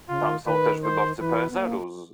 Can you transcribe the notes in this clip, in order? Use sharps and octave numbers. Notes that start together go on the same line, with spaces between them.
C#3 F4
D3
D#3
D#3 B4
C5
E3 B4
B3
A#3